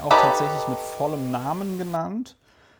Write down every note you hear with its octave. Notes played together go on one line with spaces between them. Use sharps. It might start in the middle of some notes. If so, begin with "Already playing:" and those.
D#4 G4 A4 B4 C#5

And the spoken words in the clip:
auch tatsächlich mit vollem Namen genannt,